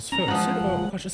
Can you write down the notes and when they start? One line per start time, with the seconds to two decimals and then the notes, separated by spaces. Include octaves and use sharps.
0.12 C#4 A#5
0.28 E3 F3 G#3 D#4 F#5
0.61 F#1 B2
0.74 G#3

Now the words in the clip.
oss følelser, og, og kanskje